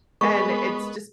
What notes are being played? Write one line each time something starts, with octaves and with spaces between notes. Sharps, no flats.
G#3 B3 A#4 C#6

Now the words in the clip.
and it's just